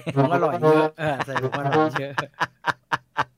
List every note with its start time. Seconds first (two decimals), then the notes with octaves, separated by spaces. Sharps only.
0.15 C#3
0.20 C3
0.31 C#3
0.41 D#3
0.51 F3
0.61 D#3
1.41 C3
1.62 C#3
1.72 D#3